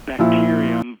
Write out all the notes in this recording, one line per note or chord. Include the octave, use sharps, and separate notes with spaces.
A#2 F3 E4